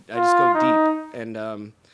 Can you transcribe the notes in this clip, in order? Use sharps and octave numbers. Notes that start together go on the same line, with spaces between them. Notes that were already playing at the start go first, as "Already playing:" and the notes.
F4
D#4